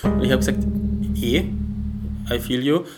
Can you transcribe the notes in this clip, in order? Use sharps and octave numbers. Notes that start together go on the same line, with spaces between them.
D1 C#2 G3 G#3